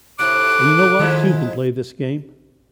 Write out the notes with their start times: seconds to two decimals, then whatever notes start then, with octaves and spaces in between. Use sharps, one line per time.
0.19 A2 C3 D6 F#6
0.99 D#3 F3 G#3 E4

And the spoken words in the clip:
And you know what? Two can play this game.